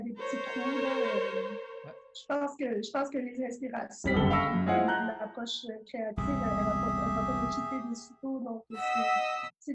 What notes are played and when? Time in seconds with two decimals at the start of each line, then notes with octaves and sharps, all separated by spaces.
0.18 A#4 C5 C#5
4.04 E1 G3 B6
4.16 F#1 D3 A4 G7
4.30 F5 G5 B5 C#6 E6 A#6
4.53 F#2
4.66 G#3 E4 F4 G#4 C5 F#5
4.87 A5 A#5 F#6 G6
6.17 E1 C2 A2 G4 G#4 E5
8.76 D#5 F#5 E6 B6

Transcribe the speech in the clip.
des petits trous, là. Euh, je pense que je pense que les inspirations puis, l'approche créative, elle, ne va pas elle va pas me quitter des sitôt, donc c'est